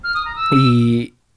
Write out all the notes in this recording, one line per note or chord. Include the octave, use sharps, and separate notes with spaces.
F6
D#6
A#5
E6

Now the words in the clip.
Y,